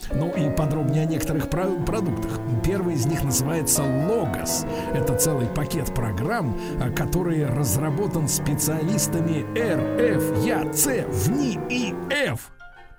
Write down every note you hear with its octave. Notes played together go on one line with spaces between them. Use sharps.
C#4 D5
F#2 D#5
D#3 E5
D#3
C#4
C#4
F3 F#5
A2
A2
A2
F3
A2
C#3 F5
E2
E2
E2 D#5
E2 E5
E2 F#5
G#1 E5
A#4
F#2
B4
C#3
B4
C#3 C5
F#2
F#2
A3
A3
F3
D3
F3
D3
G#1 D5
F#2
F#2
D3
G#1
D3
G#2 D5
G#2
G#2
D#3 D#5
D5
C#5
G#2
B4
D#3
A#4
F1 A4
D3
F1 G4
D3 F#4
D#2 F4
F1 F#4
F2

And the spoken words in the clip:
Ну и подробнее о некоторых про- продуктах. Первый из них называется Логос. Это целый пакет программ, э, который разработан специалистами РФ, Я, С, ВНИ и Ф.